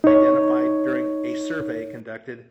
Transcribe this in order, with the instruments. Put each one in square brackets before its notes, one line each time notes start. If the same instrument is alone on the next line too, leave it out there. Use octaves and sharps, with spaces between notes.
[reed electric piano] D#4 C#5